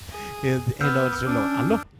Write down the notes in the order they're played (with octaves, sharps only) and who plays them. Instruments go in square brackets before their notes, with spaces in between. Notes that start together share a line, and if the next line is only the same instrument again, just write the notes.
[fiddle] G#4
[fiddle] B3 [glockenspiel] E6 F6 G6
[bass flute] C#4 [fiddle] D4 [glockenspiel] D6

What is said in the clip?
Eh, eh, lo- lo- hazlo.